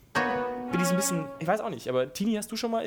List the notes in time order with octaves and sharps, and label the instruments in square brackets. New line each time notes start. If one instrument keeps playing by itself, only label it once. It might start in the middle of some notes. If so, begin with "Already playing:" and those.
[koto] A#3 D#4 F#4 C#5 [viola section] B3
[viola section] C#4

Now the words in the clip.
bin ich so ein bisschen, ich weiß auch nicht, aber Tini, hast du schon mal